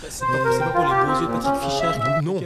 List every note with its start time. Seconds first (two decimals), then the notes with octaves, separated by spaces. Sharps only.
0.21 C5
0.45 A#4
0.61 G5
0.74 F4
0.90 G4
1.07 C4
1.25 A#2
1.44 C#4
1.60 C#3
1.80 E5
2.00 E5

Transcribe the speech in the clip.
C'est pas, Et- c'est pas pour les beaux yeux de Patrick Fischer les Non.